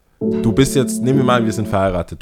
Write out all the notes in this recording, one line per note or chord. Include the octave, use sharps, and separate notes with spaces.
A2 F#3 A4
A2 F#3